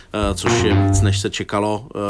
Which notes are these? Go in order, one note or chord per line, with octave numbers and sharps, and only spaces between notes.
F2
A#2
F2
G2
G2